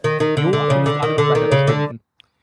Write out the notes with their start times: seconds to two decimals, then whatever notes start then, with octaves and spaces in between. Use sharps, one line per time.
0.04 D#3
0.20 D#3
0.37 D3
0.53 D3
0.70 C#3
0.86 D3
1.02 D#3
1.18 D3
1.35 D#3
1.52 C#3
1.67 D3